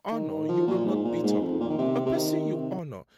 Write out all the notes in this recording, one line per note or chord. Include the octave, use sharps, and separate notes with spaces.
D#3
D#3
F3
A#2
G#2
A#2
G#2
F2
A#2
D#3
C3
C3
D#3
C3